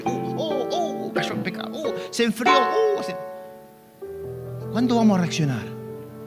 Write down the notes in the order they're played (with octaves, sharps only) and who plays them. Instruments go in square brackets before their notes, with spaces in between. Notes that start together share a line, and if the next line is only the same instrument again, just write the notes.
[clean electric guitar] C3 F#3 F4 G5
G4 D5
F4 F#4 C5 D5 F5 G5
B2 D3 D#3 F#3 G#3 B3
A3
F#4 G4 A4 A#4 C#5
[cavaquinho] F#4 A4 C#5 C6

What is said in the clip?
oh, oh, cayó en pecado. Oh, se enfrió. Oh, ¿Cuándo vamos a reaccionar?